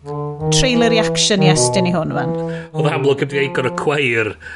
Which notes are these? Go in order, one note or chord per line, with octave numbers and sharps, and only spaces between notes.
D3
D#3
E3
D#3
B2
B2
E3
D#3
C3
C#3
F3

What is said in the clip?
trailer reaction yes dyn ni hwn fan. Oedd amlwg yn dweud y cweir